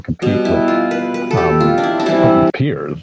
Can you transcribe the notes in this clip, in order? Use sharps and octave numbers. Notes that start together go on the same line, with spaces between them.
B2 G3 B3
E4
F4
B4
B4
A4
G4
F4
D4
E4
D4
C3 E3 G3 E4